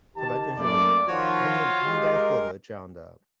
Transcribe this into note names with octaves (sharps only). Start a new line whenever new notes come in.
D#3 G4 A5
F#2 A3 A#3 D5
D#3 F3 F4 F#4 C#5
G#3 G4 D#5
A#4